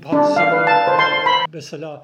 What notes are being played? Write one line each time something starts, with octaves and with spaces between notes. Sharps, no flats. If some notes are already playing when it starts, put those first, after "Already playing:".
D4
F5
B4
A5
C5
C6
B5